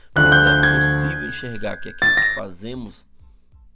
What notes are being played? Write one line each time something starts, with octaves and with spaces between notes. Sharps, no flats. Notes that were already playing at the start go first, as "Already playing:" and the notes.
D2 D3 F3 F#6
G6
G6
G#6
A6
A#6